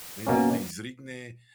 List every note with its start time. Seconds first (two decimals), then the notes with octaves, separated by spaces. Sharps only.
0.27 B2 A#3 C#4